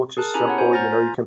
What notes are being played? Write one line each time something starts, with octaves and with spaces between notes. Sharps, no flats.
G#4 A#4 A5 F#6
C#4 E4 G4 G#5 A#5 B5
B3 C#5 F#5
C5 G#5
G#5 A#5 F6 G6 A6 A#6
F4